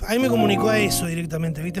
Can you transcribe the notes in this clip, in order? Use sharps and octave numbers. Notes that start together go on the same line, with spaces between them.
A#2
E5
F3 A#3 C#4 F5
G5
A#2 C#6
F3 A#3 C#4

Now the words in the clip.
A mí me comunicó a eso directamente, ¿viste?